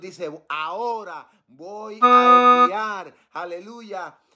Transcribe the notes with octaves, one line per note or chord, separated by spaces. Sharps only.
B3 D#6